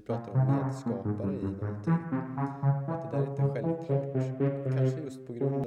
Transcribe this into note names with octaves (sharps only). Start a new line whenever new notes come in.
A#2
C3
C#3
C3
A#2
G#2
G2
G2
G#2
E3
C3
C#3
C#3
E3
C#3
C#3
E3
C#3
C3
C#3
C3
C#3